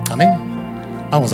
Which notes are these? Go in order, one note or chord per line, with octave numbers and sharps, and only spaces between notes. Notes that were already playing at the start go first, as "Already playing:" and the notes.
F5